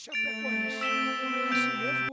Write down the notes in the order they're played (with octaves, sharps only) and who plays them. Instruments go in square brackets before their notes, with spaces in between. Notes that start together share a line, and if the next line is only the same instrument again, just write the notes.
[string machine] A3 [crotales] A6 D7 F7
[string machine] C4
[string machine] C4 [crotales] E6 B6 E7 G7
[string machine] B3
[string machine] C3 [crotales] G6 D7 F7